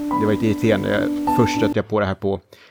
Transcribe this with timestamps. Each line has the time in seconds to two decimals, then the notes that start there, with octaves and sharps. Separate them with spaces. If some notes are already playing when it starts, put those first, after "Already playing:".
Already playing: D4
0.11 B3 B5
0.41 D4
0.69 B3
0.98 D4
1.27 B3 A5
1.56 D4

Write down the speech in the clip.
Det var lite irriterande. Först stötte jag på det här på